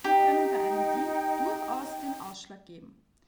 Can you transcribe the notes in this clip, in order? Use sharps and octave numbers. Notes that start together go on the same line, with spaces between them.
D#4 G4 G5